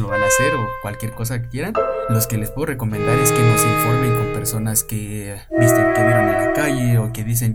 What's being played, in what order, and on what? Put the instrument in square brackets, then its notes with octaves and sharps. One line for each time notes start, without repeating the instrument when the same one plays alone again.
[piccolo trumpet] C5
[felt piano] A#4 C5 E5 E6
[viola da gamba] D#3 G#4
[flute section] E4 F#4 D#5 E5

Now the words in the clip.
lo van a hacer o cualquier cosa que quieran. Los que les puedo recomendar es que nos informen con personas que viste que vieron en la calle o que dicen